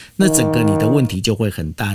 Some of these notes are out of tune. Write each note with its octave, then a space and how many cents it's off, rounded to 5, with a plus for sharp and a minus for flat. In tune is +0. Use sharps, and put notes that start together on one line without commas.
D#3 +15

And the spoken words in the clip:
那整个你的问题就会很大。